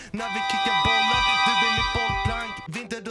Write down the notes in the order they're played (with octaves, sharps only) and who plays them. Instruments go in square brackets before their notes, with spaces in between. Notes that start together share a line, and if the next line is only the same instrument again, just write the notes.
[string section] G5 B5 D6 D#6